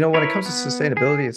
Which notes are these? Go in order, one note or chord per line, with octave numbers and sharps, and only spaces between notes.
E4 A#4 B4 C#5
B3
G#4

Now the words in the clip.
know, when it comes to sustainability, it